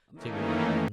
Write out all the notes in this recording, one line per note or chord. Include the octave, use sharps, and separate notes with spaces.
D#3 E3 A3 A#3 C#4 D#4